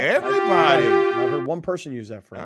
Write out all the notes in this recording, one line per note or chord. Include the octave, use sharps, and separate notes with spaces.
F4 G4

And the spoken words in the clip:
Everybody. Not, not, heard one person use that phrase.